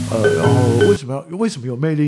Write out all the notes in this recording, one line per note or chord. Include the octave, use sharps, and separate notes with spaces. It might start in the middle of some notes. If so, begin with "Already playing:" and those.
Already playing: G#2 E3 B3
G#4
G#2 E3 C#4 G#4
G#4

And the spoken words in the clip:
呃，然后为什么要为什么有魅力？